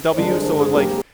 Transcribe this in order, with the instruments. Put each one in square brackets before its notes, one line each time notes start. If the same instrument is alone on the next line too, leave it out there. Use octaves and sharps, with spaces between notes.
[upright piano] C5
[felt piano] G2 D3 G#3 D4 [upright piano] A#4 D5
[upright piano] G#4 C5
A#4
G#4
[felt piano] G3 A#3 [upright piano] A#4